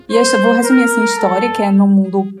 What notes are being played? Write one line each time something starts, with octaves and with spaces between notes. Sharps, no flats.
C5
A#4
A4